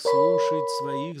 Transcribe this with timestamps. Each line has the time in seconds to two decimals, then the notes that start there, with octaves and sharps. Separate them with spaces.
0.05 A#4 C#5 B5